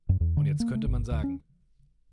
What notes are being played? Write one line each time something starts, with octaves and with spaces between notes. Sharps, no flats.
F#2
E2
D3
A#3
A3
G1
D2
C#4